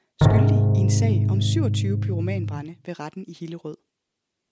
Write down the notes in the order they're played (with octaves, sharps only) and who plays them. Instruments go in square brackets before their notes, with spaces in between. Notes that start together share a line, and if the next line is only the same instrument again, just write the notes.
[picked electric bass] G#2 C3 D#3